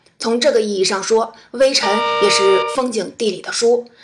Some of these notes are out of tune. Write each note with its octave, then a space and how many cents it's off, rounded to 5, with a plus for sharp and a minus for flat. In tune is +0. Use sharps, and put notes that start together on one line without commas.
A#4 +0 D5 +25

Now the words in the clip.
从这个意义上说，《微尘》也是风景地理的书，